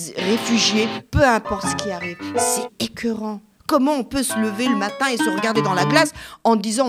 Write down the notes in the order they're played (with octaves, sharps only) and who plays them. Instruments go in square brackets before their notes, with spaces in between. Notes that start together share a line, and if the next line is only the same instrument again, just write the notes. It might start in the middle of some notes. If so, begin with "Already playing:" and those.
[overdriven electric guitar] A2 C3
[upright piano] D5 B5 C6 D#6
F2 C#3 G#5 A5 D#6 A6
D5
B6 C#7 E7
G2
B3 A4 B4 F5 F#5
[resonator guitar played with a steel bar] A2
C#4
C#5
D#4
G#3
D3
D3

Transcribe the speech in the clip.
réfugiés, peu importe ce qui arrive. C'est écœurant. Comment on peut se lever le matin et se regarder dans la glace en disant